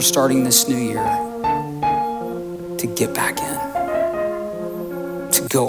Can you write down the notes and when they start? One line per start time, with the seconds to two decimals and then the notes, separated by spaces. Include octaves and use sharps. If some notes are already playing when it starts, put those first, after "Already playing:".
Already playing: F3
0.29 A#3
0.68 A#3
0.97 A5
1.05 A#3 G#5
1.44 D3 A5
1.82 A#3 G#5
2.21 F3
2.60 F3
2.99 C#4
3.36 C#4 A5
3.57 A5
3.75 F4 F5
3.88 D#5
3.94 E5
4.13 G#3 D#5
4.53 F3
4.91 C#4
5.30 F3